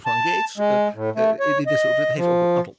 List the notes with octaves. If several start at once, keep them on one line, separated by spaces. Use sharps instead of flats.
A5
G#3
A2
A3
C#5
D#5
F3